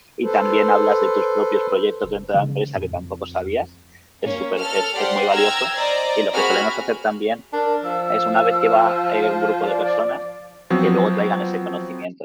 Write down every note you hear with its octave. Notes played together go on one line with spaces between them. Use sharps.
A4 B4 C5
F1
C#3
F2
A#3 C#4
A4 F6
G4 C5 D5 F#5 C6
G5 A#5 E6 F6 G#6
C5 D5 D#5 A#5
A#3 C4 F#4 G#4 B5 F6
D4 A#4
F3 E6
D5
F3 F#3 B3 C4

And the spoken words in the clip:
Y también hablas de tus propios proyectos dentro de la empresa que tampoco sabías. Es súper, es, es muy valioso. Y lo que solemos hacer también es una vez que va eh, un grupo de personas, que luego traigan ese conocimiento.